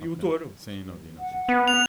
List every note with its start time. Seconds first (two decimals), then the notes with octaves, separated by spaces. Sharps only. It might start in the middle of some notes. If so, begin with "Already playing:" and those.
1.19 F#5
1.49 B3
1.68 F#6 F7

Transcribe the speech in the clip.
e o touro. Sim, não vi, não vi. Sim, sim.